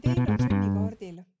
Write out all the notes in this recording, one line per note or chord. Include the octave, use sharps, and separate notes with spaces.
B2
B2
G#2
B2
G2